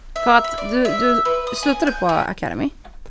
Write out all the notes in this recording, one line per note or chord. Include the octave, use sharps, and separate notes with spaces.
E5
B5
D5
E5
B4
D#6
G#5
G6
C#4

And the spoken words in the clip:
För att du, du slutade på Academy.